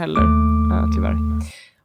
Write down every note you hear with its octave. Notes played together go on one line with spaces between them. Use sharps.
D#2 A3 D6